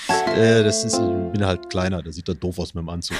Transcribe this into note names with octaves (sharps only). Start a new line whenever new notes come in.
C#4 F#4 A4 E5 F#5 A5 G#6
A3 F4 C5 E5
C4 F4